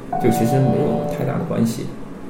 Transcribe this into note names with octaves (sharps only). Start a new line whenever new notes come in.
D2 G2 D3 E3 F#5